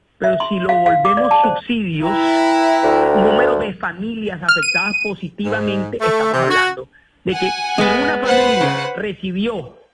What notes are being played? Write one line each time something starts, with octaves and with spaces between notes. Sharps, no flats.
E5
C6
F5
F5
D6
D5
A5
C5
E4 B4 G5 A#5
D2
F6
D#7
G#2
A3
C3
F#4
F#5 G#5
G#3 B3
B4 C5 F#5
C#3